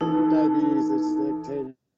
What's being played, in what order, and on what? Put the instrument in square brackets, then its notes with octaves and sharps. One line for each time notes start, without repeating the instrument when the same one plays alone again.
[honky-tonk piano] E3 A4 [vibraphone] D#4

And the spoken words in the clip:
diabetes is dictated